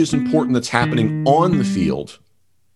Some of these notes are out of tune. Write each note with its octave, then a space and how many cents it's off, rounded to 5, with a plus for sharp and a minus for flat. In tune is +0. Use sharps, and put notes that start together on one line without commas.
B3 +15
D#3 -15
G3 +0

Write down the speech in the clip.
as important that's happening on the field